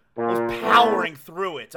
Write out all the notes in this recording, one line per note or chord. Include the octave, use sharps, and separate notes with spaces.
A#2
C2 A3 B3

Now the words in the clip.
I was powering through it.